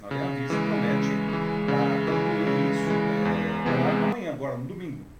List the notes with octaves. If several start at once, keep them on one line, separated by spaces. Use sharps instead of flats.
C#3
E3 G#3
C#3
E3 G#3
C#3
E3 G#3
C#3
E3 G#3
E2
C3 E3 G#3 B3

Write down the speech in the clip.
Não? E a Anvisa promete ah, concluir isso é, para amanhã, agora, no domingo.